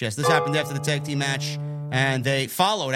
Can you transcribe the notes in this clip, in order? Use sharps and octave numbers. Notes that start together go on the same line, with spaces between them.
D3 G#4 B4 F5 C6 D6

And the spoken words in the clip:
Yes, this happened after the tag team match, and they followed.